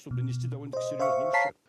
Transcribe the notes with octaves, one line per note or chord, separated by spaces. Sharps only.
B2
C5 D#5
C5 E5 F5 C#6
C#5 F5 A5 A#5 B6 C7